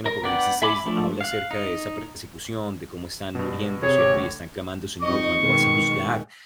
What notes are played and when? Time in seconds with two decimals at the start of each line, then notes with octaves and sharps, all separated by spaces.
0.06 A#4
0.24 B3 D4 D5 F#5 G5
0.62 E5 G#5 B5 D6
0.85 F3 A3 D4
1.21 F5 F#6
1.51 D#4
3.35 G2 B2
3.83 C3 G#4 C#5
3.98 G#1 C3 D6
4.14 D2
5.02 F2 D#4 D#5 C#6
5.41 B2 D#3 G#3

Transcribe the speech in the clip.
en Apocalipsis 6 habla acerca de esa persecución, de cómo están muriendo, ¿cierto? Y están clamando, Señor, cuando vas a juzgar